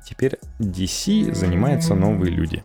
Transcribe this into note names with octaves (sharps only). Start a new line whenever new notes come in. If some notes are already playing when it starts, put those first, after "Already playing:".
E3